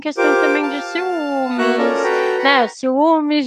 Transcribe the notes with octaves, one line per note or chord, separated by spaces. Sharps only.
F4 G4 A#4 C5 D6
F5 A5
A#3 F#4 E5 A#5 C#6 F#6
C#4 F4 A4 A#4 D5 A#5
F#4 A4 B4 G5 A#5
B4 F#5 A#5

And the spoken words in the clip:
questões também de ciúmes, né? Ciúmes